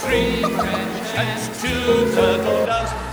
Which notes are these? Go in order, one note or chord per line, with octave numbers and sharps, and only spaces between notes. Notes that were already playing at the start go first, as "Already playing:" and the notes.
C5
C3 F3 A3 A#4
C#3 F#3 A3 A#4
A#4 C#5
C5 D#5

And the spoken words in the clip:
three French hens, two turtle doves,